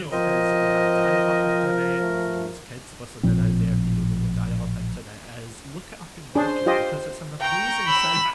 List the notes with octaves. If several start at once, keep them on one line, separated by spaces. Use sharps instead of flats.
F3 C4 A#4 C5 D#5
A3
A1 A#2 F3 C4
C#4 D4 G#4 C5
F4 G4 D#5
G5 A#5 C#6
B5 E6